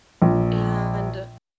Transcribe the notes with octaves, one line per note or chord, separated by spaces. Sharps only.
A#1